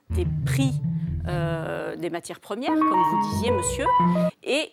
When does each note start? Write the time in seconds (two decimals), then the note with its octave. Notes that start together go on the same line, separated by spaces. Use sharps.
0.10 E2
0.25 D#3
0.42 C3
0.61 D3
0.84 E3
1.07 E1
1.32 D#3
2.68 D#4
2.81 C#6
2.94 A#5
3.12 G#3
3.32 F#2
3.48 B4
3.65 C2
3.86 B5
4.00 F3
4.15 D#5